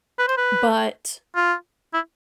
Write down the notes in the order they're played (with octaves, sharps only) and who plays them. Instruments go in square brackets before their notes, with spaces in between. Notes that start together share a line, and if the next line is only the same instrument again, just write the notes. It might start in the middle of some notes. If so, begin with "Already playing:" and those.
[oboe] B4
C5
B4
F4
E4